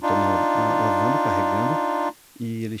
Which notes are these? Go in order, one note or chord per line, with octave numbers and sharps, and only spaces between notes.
D4 D#4 F4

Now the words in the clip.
estão lavando, carregando, e eles